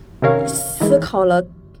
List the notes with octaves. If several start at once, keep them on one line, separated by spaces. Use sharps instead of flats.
C3 D#3 C#4 A#4 C#5 F5
D#3 E3 G#3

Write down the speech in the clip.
思考了